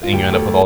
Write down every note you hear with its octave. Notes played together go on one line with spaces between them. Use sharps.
F4
D2 G4
D2 A4
A4